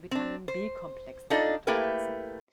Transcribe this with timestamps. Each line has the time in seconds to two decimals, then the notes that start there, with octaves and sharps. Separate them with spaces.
0.11 C4 D4
0.48 C5
1.30 D4 D#4 F4 A4 D5 D#5
1.67 A3 A#3 E4 G4 A#4 B4